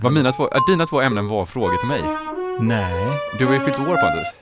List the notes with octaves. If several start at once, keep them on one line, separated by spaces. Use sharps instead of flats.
A4
G#5
C6
G#4
B4
D#4
F#4
B4
D5
C#4
F5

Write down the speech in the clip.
Vad mina två, äh, dina två ämnen var frågor till mig. Nej, Du har ju fyllt år Pontus.